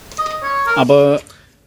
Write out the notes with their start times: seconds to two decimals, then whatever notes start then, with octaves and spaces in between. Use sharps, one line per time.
0.19 D#5
0.43 C#5
0.66 A#4